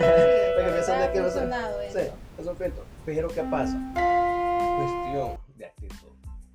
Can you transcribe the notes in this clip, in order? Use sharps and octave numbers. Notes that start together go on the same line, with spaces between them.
B4 E5
C4
F4 F5 B6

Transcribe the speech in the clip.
Sí, Porque piensan de que ser- funcionado Sí, es un filtro. Pero ¿qué pasa? Cuestión de actitud.